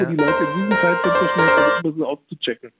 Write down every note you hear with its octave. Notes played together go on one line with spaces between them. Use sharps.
A#4
C5
A#4
D5
C5
A#4
C5
D5